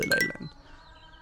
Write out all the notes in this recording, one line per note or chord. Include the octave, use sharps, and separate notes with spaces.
C#7
G6
B6